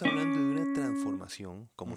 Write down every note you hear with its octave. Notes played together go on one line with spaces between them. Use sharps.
C#4 D6